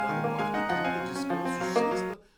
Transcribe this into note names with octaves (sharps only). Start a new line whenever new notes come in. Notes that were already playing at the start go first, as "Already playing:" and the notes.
Already playing: G#3 F5 G#5
D#3
A#3
G#3 F5 G#5
D#4 D#5 F#5
F3 D#5 F#5
C4 F5 G#5
F#3
C#4
F3
C4
F#3 F5
A#3 D#5
F#3 F5